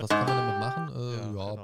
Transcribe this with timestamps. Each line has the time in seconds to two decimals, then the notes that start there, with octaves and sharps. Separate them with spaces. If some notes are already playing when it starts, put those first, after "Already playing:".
0.10 G#2
0.27 G4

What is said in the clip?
Was kann man damit machen? Äh, Ja, ja, genau.